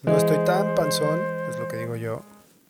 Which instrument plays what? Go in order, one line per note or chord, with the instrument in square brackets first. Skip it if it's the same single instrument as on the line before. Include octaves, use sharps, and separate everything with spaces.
[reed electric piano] E3 [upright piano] G#3 [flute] C5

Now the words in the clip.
No estoy tan panzón, es lo que digo yo.